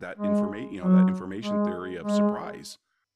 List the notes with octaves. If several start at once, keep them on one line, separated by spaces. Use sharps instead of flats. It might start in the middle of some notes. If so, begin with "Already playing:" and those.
G#3
F#3
G#3
G#3